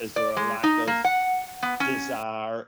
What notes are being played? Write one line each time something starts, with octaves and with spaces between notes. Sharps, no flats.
D5
G#3
D#4
A#3
F#5
B3
C#4